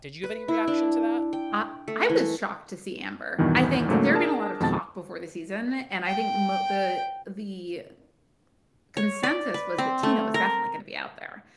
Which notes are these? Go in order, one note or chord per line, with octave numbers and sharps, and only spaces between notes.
B4
E4
D4
G5
A3
E3
E2 G2 B2 D#3 E3
G#2 C#3 F#3 A3 A#3
D4 G#4 A#4 A5
F2 B2 D#3 G#3 A5 A6
G5
C#5
D5
B4
C4
A3
A#4